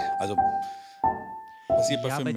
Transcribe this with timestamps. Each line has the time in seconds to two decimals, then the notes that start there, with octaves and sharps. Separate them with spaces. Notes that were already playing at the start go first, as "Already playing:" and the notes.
Already playing: G5
0.38 G5
1.04 A5
1.70 E5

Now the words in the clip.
also passiert ja, bei Filmen.